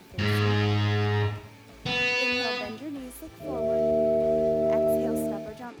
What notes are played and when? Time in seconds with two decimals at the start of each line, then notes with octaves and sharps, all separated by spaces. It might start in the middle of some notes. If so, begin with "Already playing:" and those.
0.18 G#2
1.86 B3
3.41 D#2 E5